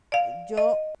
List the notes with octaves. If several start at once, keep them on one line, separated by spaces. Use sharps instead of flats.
D5 F5
D#5